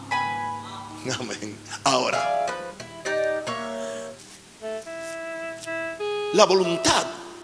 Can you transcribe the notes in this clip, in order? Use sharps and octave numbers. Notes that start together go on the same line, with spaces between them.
B4 G#5 B5
G#4 D5 E5 F5
F3 B4
E4
D#4 G4 D5 D#5
A#3 C#5 E5
A3
E4
E4
G#4
E5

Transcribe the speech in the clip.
Amén. Ahora, la voluntad.